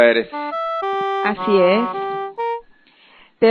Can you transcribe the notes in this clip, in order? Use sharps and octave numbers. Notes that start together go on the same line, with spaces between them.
D4
E5
G4
F#3
G4
A#4